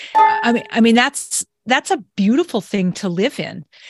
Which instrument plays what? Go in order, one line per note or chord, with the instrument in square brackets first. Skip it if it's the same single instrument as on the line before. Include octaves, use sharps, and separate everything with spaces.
[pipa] G#4 A5